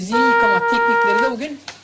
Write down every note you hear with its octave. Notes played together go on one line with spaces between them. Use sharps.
A#4
A#4